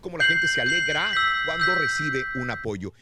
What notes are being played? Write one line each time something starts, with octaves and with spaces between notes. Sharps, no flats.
G6 C7 F#7
G6 C7 F#7
E6 G6 B6
E6 G6 B6